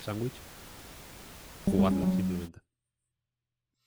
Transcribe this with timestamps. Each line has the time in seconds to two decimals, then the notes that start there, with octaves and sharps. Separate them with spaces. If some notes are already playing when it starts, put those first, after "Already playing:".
1.67 G3
1.79 G3
1.91 C#4
2.03 F#3